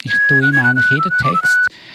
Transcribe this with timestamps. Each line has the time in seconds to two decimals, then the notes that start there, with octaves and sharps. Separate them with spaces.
0.09 G#6
0.42 F#6
0.53 G#6
0.64 F#6
0.76 F#6
0.98 E6
1.10 F#6
1.24 D6
1.34 E6
1.43 F#6